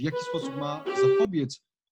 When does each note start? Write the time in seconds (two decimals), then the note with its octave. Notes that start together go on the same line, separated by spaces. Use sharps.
0.13 B4
0.43 C#4
0.87 G4